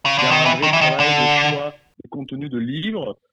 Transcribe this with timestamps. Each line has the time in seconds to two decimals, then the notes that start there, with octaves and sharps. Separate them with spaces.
0.06 C#3
0.18 D3
0.31 D#3
0.45 E3
0.63 D#3
0.73 E3
0.81 D#3
1.00 D3